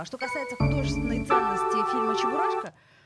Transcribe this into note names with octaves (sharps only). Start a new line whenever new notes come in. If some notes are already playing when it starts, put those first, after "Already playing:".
B4 C#7
G1 D2 C#3 A3 D4 D7
F#4 G4 A4 A5 D6 E6